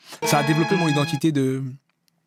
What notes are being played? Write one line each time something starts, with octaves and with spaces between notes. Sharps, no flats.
A3 A#4 G#5
E3